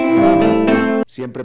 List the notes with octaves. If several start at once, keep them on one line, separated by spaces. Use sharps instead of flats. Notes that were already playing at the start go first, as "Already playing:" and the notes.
Already playing: C4 E4
G2
A3
A3 C4